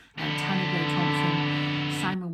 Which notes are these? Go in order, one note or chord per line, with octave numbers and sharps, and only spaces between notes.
F2 D3 B3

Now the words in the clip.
uh, Tanni Grey-Thompson, Simon